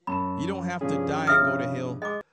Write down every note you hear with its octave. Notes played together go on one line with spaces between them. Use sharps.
F#2 A5 B5 E7
G2 F3 C#4 G#4
C#3 G#4 E5 D#6 F6
G#3 D#5 D6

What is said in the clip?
You don't have to die and go to hell